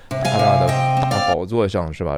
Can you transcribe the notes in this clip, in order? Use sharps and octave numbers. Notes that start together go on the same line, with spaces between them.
C3
F5 G#5
C3
C4 D#5 G5
C4
D5 F5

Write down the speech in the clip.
大大的大宝座上是吧？